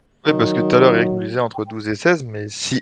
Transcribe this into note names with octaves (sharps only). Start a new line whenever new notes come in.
D#3 F#3